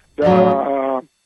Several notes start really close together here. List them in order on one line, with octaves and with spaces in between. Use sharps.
F3 F#3 A2